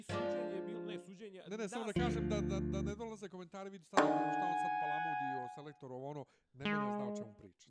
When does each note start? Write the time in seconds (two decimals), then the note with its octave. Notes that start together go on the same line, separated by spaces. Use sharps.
0.09 F3 G#3 D4
1.96 D2 F3
3.97 D3 D#3 F#5 G#5
6.65 G#3